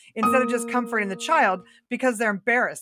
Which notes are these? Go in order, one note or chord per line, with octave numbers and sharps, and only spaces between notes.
A#3 D#6